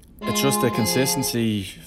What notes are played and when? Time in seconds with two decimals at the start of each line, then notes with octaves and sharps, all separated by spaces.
0.22 G#3 F4
0.74 F3 G#4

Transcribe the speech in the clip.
it's just the consistency